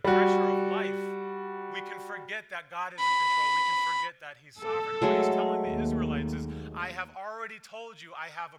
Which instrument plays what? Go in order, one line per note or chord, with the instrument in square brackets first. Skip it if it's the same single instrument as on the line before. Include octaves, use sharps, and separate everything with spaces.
[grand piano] G3 F#4
[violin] B5
[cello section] A4
[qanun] F#3 G#3 A3
[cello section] D#2